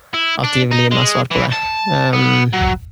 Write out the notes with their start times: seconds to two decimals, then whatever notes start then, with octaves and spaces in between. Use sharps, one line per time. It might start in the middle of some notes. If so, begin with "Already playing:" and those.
0.14 E4
0.44 D4
0.71 D#4
0.92 G#3
1.31 E3
1.52 A5
2.13 B3
2.54 F#3